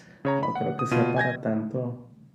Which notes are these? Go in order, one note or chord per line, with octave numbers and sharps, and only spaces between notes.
C#3 C#5 A#5
B5
F#5
D#6
B2 F4 D#7
G#5 G6 G#6 A#6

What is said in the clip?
No creo que sea para tanto.